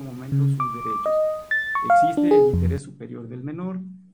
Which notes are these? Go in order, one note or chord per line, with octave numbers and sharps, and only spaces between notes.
C#3
D6
D#5
A6
C#6
F5
D4
G#4
F2